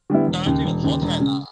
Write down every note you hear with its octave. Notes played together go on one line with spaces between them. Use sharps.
D3 G3 B3 E4
E1
D#2 C#3
E1
D#2 C#3
E1
C#3